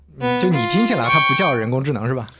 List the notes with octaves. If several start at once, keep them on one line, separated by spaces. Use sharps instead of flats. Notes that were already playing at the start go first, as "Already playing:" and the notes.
B3
F4
G5 C#6